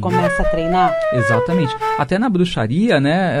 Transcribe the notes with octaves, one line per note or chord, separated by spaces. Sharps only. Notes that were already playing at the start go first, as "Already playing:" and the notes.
A4
D#5
C#5
D#5
E5
F#5
E5
D#5
C#5
B4
B4
A4
A4